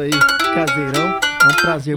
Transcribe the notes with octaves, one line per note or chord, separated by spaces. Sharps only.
C#4 F#6
F6
F#6
E4 G4
C#4
E4 G4
D4 F#6
F6
F4 A4
G6